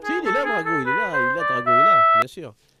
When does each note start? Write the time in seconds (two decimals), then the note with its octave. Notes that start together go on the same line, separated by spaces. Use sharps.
0.04 G#4
0.26 A4
0.45 G#4
0.65 A4
0.86 B4
1.13 C5
1.40 D5
1.67 E5